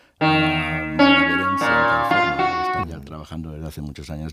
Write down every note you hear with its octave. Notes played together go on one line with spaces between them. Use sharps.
D#3
C#4
A#2
F4
F#4